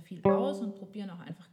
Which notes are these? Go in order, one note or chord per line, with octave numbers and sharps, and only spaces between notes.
G3 C#5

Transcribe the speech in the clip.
viel aus und probieren auch einfach